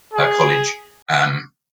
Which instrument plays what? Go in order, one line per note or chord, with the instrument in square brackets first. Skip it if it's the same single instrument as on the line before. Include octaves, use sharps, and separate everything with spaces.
[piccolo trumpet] G#4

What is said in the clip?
her college, um,